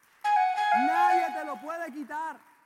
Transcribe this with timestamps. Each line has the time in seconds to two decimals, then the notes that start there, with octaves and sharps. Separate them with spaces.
0.24 G#5
0.36 F#5
0.56 G#5
0.72 F5
0.75 F#5
0.96 G#5
1.09 F#5